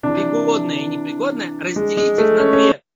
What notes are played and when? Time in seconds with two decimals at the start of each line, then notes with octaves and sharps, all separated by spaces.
0.03 C3 E3 D4
1.76 G#3
1.97 G#3
2.18 A3
2.40 C#4
2.53 C#4